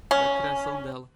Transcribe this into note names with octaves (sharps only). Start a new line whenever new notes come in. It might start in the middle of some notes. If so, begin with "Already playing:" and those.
C#4